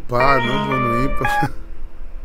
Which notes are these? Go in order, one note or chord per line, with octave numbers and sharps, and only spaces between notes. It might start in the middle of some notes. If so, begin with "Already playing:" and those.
A#4
G#3
D5
G#5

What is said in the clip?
par, não do ano ímpar,